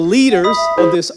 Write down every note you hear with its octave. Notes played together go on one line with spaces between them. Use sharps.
F#5
D#5 B5 D#6 B6
E5
E4 G#4 C5